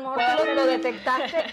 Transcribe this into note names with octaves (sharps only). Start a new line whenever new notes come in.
F#5 A5 A#5
E4 A4 D#5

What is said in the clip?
lo mejor tú lo, detectaste